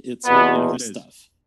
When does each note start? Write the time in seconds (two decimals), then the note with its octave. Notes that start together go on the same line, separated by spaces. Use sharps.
0.25 E2 B2 B3